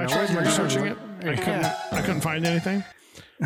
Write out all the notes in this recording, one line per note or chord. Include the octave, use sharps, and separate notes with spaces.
D#5 E5 G#5 A5 B5 D#6
D#3 G#3 A3 D#4 E4
F#3
E5 F#5 G#5
G1 F2 A6 B6
F5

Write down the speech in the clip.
I tried researching it. I couldn't. I couldn't find anything.